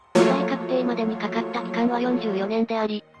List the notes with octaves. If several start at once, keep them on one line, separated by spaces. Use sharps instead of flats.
F3 F#3 A3 A#3 F4 C#5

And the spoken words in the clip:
無罪確定までにかかった期間は44年であり、